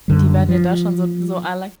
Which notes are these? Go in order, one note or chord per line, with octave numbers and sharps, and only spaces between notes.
F#2 D3 G3
F3